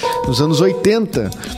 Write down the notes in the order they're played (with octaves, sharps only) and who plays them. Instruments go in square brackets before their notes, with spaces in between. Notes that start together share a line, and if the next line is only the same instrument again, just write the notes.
[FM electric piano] A#4 B4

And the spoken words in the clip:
Nos anos 80.